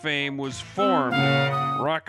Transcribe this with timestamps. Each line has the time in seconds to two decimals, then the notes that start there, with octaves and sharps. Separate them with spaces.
0.78 C4 E6
1.11 A#2 C#3 F5 F#5
1.51 D#6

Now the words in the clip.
Fame was formed, rock